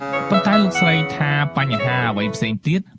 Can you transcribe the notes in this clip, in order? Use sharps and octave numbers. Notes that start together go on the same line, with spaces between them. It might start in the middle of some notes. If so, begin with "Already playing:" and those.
Already playing: C#3
E2 C#5
E3 E5
E2 E5
C#3 F#5
E2
E3
E2
C#3 E5
E5
F#2 C#5
B4
E3 A4
A3 B4